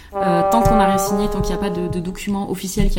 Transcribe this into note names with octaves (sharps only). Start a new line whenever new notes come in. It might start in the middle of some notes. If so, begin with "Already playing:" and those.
G3
G3
G#3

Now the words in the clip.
euh, tant qu'on n'a rien signé, tant qu'il n'y a pas de, document officiel qui